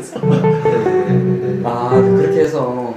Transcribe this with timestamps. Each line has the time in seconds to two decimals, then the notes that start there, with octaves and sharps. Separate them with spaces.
0.23 C3 D#3 F#3 A4
0.44 A4
0.65 A4
0.86 F#4
1.07 C3 F#3
1.91 A#2 F#3 G4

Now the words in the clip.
예, 예, 예. 아, 네, 그렇게 해서